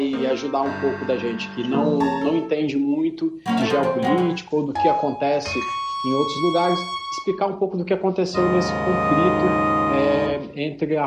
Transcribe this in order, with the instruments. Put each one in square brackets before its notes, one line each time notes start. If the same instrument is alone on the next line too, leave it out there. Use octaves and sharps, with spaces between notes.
[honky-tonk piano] A#3 C4
G1 G2
[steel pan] F3 A#3 F4
[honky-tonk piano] C#5 A5 A#5
A4
[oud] F#3 A#3 C#4
A3 E5
F3 G#3
C4
G2 F#3 G#3
E3
[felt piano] G#5
[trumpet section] C#6 [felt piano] D#7
[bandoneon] D#2 G#2 C#3 F4 D#5 D#6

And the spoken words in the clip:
e ajudar um pouco da gente que não, não entende muito de geopolítica ou do que acontece em outros lugares, explicar um pouco do que aconteceu nesse conflito é, entre a